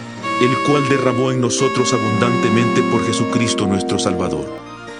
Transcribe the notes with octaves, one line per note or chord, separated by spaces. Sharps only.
E4 C#5
G4
C4
C5
E4
G4
A3 C#5
C4
F#3
F4
A3
C4
A#4
D#5
F4
F#5
A#4
D#5
E4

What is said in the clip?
el cual derramó en nosotros abundantemente por Jesucristo nuestro Salvador,